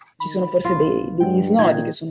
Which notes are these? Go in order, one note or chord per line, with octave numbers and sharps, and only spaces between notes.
D#3 B5
B1 F4
G2 F#3 G#3 G5
A#2 D#3 G#6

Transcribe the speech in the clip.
ci sono forse dei, degli snodi che sono